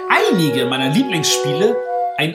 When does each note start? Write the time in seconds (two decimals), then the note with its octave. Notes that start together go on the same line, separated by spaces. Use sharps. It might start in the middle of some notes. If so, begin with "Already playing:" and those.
Already playing: F#4
0.16 A#4
0.44 C#4
0.73 G#5
1.01 F#4
1.29 B4
1.57 B4
1.86 F5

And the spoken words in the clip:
einige meiner Lieblingsspiele einen